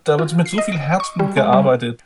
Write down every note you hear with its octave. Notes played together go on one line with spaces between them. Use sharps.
F4
C7
D#5
C#6
G3
G#3
G3